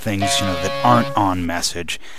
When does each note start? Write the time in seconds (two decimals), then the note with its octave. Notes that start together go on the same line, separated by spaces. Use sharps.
0.22 C#3 C#5 F5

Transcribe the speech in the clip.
things you know that aren't on message,